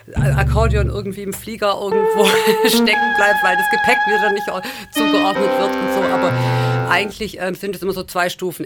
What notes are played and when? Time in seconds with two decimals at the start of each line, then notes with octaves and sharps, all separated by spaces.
0.16 C#2 A#2
1.92 A4
2.73 A#3
2.93 G#5
4.96 D4 D#5
5.36 G2 C4
6.01 F2
6.30 B2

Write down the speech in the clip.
Akkordeon irgendwie im Flieger irgendwo stecken bleibt, weil das Gepäck wieder nicht zugeordnet wird und so. Aber eigentlich äh, sind es immer so zwei Stufen.